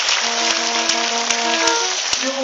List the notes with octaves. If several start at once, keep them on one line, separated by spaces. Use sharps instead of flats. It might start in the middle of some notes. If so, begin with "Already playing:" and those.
A#3
E4
A#3
E4
A#3
A#3
A#3
E4
A#4
F#4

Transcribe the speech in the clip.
修